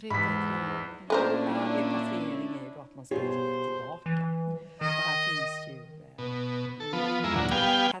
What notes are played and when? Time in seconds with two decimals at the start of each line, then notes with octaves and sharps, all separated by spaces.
0.10 E2 G#2 B5 B6
1.10 A#2 A3 C#4 D4 E4 A#4 C5
3.11 B2 G3 F4 G4 G#4 C5 C#5
4.06 E3
4.81 D#3 D#5
6.18 B2
6.80 A4
6.93 F3 B3
7.24 F2 G#3 E4 A#4
7.36 D2 A#2 F#3
7.51 G3 B3 F5 G5 G#5